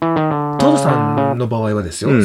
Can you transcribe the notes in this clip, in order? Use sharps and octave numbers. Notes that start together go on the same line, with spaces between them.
E3
D#3
D3
C#3
D3
C#3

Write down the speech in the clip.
トドさんの場合はですよ、うん。